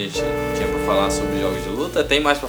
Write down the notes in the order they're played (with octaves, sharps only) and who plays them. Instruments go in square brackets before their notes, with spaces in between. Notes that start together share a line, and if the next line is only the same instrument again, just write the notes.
[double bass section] B1 B2 [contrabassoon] D3 [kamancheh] A4 [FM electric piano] A#4 D5